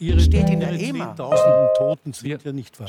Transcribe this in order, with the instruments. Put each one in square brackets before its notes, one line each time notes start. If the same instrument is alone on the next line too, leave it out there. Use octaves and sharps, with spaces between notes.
[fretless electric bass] A1 D#2
E3 G3
[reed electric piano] C5 D#5